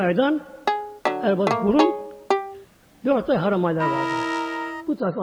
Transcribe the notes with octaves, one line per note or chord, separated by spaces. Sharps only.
G#4
D3 F#3
A3 A#3
G#4 C#5
G4
E4 A#4 D#5 A#5 B5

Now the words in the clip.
aydan erbat hurum 4 ay haram aylar vardır. Bu takvim